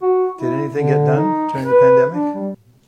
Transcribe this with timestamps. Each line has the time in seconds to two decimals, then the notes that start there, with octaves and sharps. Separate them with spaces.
0.02 F#4
0.38 E4
0.72 D3
1.17 D#4
1.63 B4
2.14 D4
2.35 G3